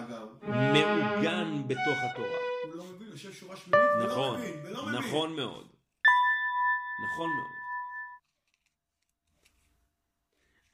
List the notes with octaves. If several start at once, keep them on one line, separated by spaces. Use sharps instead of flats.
G#3
F#5
B4
D5
B5 A6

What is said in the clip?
אגב. מעוגן בתוך התורה. הוא לא מבין, יושב שורה שמינית נכון, ולא מבין, ולא מבין. נכון מאוד. נכון מאוד.